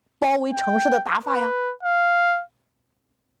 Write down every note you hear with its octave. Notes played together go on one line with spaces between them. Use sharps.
G5
B4
F5